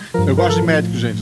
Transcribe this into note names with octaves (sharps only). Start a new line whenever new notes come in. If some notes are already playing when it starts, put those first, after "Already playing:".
G2 F3 A#4
A#4
A4
A2 F3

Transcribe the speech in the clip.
Eu gosto de médico, gente.